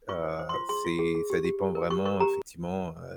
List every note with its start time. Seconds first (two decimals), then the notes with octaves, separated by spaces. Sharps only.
0.09 F4 C#6
0.23 C5
0.39 C5
0.49 F4 C6
0.69 G#4 C6
0.84 F4
0.99 G#4
1.15 G#4
1.30 G4
1.45 G4
1.60 G4
1.75 A#4
1.90 G4 C#6
2.05 A#4 C#6
2.20 G4 A#5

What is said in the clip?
ça dépend vraiment effectivement